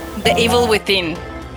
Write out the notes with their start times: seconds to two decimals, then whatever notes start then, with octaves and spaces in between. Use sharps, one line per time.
0.25 F1 F2 F3 F5
0.49 F#5